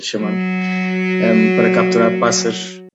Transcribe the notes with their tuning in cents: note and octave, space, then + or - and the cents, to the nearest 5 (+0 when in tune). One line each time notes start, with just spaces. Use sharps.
F#3 +0 F#4 +0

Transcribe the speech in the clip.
chamamos, hum, para capturar pássaros